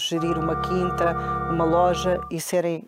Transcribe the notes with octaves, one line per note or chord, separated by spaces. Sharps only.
C#2 C#3 F3 A#4 F#5 D6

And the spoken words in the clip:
gerir uma quinta, uma loja e serem